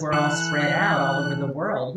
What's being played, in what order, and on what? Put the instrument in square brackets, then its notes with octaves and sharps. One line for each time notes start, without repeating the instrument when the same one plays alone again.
[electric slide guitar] E3 A4 [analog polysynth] F#6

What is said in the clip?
we're all spread out all over the world,